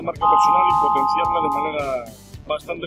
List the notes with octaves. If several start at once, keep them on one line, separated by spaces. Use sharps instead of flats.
G#5 A5 C6 D#6